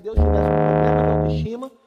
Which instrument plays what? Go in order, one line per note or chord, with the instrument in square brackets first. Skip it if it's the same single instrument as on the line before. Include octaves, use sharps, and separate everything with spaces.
[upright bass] D#2 [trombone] G#2